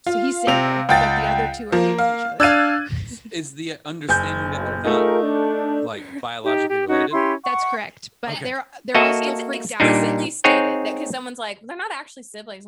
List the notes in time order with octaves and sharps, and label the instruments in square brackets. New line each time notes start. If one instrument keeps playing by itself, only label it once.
[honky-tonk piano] F4 [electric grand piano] F5
[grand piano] C3 C4 F7
[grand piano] C#2 [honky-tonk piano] F#5 G5 A6
[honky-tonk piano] F3 [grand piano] A#3
[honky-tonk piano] F5
[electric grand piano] D4 G#6 A6 [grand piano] D5 F5 [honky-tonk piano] E6 F#6 D#7
[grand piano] F#1 G#5 G6
[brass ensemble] B1
[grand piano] A3 D#4 [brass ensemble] F4 G#4 A#4
[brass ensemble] D4 A4
[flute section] D#4 G4
G4
C#4 D#4 F#4
C#4 E4 G4 C6
F#5 C#6
[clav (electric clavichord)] A#3 F#4 A4 D#5 E5 A5
A#2 G3 D4 D#4
C4 D#4 G#4 C#5 F#5 G5